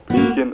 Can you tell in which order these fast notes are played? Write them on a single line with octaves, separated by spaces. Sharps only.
B3 F#4 A#3